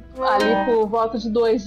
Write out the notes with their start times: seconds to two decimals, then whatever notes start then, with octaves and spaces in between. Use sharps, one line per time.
0.15 C4
0.40 G3 D#4